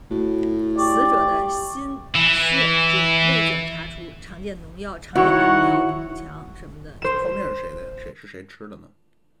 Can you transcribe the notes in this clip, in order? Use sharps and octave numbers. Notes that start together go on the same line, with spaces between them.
A2 F#4
G4 D5 C#6
E3
D#3 E4 F#4 C#5 F#5
C5 E7